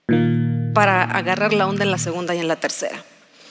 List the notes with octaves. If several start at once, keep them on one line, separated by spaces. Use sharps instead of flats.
A#2 D#3 A#3